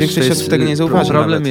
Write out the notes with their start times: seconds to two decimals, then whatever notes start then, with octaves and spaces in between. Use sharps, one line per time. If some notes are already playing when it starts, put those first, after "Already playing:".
Already playing: F#2 D#3 F#3
0.34 F#2 D#3 F#3
0.93 F#2 D#3 F#3 F#5